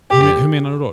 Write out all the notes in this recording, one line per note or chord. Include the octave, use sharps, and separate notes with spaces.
G4